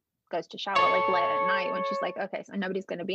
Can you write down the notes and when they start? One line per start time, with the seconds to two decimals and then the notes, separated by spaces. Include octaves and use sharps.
0.76 A4 C#5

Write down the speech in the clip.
goes to shower like late at night when she's like, okay, so nobody's gonna be